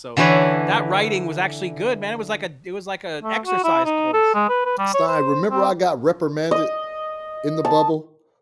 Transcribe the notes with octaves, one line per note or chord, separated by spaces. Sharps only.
D3 E3 E4 B4 C#5 D5
A3
F#4
E4
D#4
A4
G#3
B4
B4
G3
C#5
C5
C4
D#5
A5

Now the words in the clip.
So that writing was actually good, man. It was like a it was like an exercise course. Stein, remember I got reprimanded in the bubble